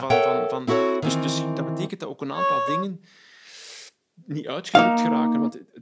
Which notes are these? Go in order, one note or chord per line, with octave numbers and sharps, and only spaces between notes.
A4 A#4 C#5 E5 F#5 G5
C4 E4 F#4 A4 C#5
D#3 E3 C4
C#5
A#3 D#4 F5